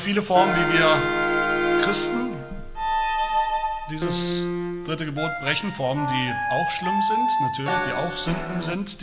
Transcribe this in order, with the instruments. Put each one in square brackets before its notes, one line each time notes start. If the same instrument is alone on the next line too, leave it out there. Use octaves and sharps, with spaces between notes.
[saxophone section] D#3 G#3 F4
[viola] D#5 A5
[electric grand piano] F3
[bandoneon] F5
A#5
D4
G#5
A5
[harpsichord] D4 F#4 C#5
[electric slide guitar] E2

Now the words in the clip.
viele Formen, wie wir Christen dieses dritte Gebot brechen, Formen, die auch schlimm sind, natürlich, die auch Sünden sind,